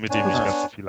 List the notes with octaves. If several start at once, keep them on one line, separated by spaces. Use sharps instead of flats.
B3 D4 C#5 G#5